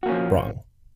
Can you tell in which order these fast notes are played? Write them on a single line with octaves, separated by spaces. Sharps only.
F#4 A#3 C#4 F3